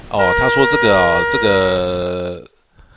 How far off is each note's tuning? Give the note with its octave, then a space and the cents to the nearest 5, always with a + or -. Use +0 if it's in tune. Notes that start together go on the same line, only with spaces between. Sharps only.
A#4 +25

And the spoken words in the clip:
哦，他说这个这个。